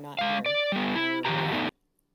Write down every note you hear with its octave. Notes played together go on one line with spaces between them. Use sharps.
G#3 F5
D5
G3 B3
E4
D#3 F3 G4 A#5
A3 B3 D4 D#4